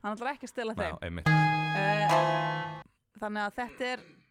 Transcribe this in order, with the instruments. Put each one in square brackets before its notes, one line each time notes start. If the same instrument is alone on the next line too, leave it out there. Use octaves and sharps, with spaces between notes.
[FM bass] D#3 [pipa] G#4 [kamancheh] G#5
[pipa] E3 F3 A3